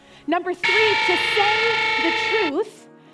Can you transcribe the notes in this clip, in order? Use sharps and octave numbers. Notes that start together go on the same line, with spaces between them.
A4 A#4